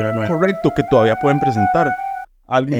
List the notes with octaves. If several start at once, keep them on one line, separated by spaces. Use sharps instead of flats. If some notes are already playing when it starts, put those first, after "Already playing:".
Already playing: E5
E5
F5
G5
F#5
G5
F#5
F#5
G5